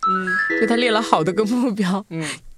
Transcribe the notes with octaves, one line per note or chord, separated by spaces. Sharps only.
E6
F#6
G#6
A6
E4 G#4 B4 B6